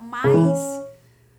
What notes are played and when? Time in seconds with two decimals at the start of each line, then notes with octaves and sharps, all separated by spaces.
0.24 C#3
0.34 E3
0.44 C#4